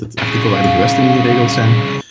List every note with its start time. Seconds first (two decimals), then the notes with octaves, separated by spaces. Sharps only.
0.18 C2 C#3
0.52 F5